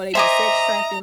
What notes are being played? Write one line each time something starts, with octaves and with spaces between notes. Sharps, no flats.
C5 D#5 E5 G#5 A#5 D6